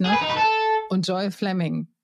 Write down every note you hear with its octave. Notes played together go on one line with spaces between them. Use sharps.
G#4
B4
D#4
B4
A4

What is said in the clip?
Ne? Und Joy Fleming.